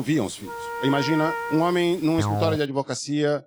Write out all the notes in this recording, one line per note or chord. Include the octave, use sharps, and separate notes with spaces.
A#4
G#2